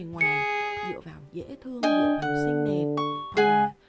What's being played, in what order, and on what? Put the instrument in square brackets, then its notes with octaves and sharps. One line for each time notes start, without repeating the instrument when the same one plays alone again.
[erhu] G#4 [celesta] C#7
[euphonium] D4 [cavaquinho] D#5 G5 G#5
[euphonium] D3 [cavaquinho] F#5
[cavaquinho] C#6
[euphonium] G#3 [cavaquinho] G#4 F#5 G#5